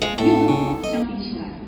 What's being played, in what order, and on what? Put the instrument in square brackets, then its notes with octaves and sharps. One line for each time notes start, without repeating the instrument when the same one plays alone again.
[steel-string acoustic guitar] G#3 F4
[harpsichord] A2 [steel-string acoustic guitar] A4
[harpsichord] C#3
D#5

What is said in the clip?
没有那么好的相比起来，